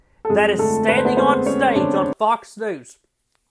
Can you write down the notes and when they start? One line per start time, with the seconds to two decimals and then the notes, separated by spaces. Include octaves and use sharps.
0.25 A4
0.30 F2 G#3 G#4
0.58 D3 A3 A4
0.88 D3 B4
0.97 C5
1.05 B3 B4
1.17 G#3 C4 C5
1.46 G#3 C#4 C#5
1.75 D3 D4 D5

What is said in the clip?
that is standing on stage on Fox News